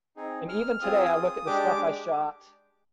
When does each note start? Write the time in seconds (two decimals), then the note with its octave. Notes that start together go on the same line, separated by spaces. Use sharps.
0.16 C4 D#4 G#4
0.49 F6
0.82 C4 F4 G#4 D#6
1.14 D#6
1.47 G#3 D4 G4 D6